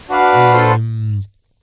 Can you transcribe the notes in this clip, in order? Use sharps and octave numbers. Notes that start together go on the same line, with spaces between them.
D4 F#4 B4 D5 F5
D4 F4 A4 C5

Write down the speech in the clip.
Em,